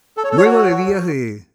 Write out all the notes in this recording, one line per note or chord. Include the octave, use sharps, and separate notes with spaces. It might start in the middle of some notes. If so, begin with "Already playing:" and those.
A4
C#5
A4
C#5
F#4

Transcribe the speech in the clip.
Luego de días de